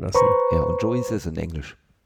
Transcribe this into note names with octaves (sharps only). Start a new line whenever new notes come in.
B4 C5 A#5 C#6